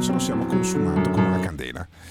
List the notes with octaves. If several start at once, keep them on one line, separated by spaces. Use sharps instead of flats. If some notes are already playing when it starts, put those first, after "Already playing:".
Already playing: B2 F#3
C4
E2
F#3
D3
F#2
F#2